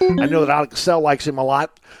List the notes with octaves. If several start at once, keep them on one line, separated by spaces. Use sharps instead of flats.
F#4
F3
C#4
D4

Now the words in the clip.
I know that Alex Sell likes him a lot.